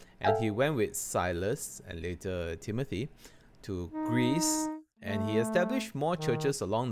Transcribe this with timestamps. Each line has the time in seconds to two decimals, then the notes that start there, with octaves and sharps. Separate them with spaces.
0.24 A4 E5 F5 G5 G#5
3.90 D#4
4.99 A3
6.13 D#3